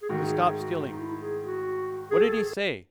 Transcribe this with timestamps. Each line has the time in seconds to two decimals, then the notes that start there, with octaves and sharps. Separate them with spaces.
0.02 G#4
0.09 G#2 D#3 A3 F#4
0.25 G#4
0.42 G#4
0.60 F#4
0.91 D#4
0.99 E4
1.20 G#4
1.43 F#4
2.11 G#4
2.21 A4
2.33 G#4